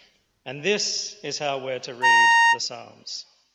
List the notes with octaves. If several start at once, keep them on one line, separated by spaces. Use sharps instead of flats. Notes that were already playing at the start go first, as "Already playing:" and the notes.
A#5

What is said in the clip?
and this is how we're to read the Psalms.